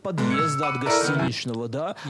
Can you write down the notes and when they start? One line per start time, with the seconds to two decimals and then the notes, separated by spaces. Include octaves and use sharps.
0.17 G1 G#2
0.30 E6 G#6 C#7
0.62 F#5 B5 D6 C#7 D#7
0.85 E4 A4 A#4 D5
1.01 D#3 B3
1.15 F#2 E4